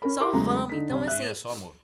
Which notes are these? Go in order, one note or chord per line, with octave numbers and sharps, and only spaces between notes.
C#4 A#4 B5
E4 G4 A#4 C6 D6
E2 C#3 F#3 G#3 A3 A#5
D3 D#4 B6
C2
E5 F#6